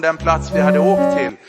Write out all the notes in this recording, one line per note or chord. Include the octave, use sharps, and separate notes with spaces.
C#2
F#3 D5
C#4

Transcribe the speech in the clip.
den plats vi hade åkt till,